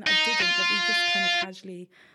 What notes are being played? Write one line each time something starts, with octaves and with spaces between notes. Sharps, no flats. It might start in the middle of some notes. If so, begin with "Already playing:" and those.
D#4
F4